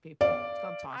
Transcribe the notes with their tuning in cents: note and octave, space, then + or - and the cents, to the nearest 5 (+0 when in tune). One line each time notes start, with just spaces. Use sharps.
D5 +0 F5 -15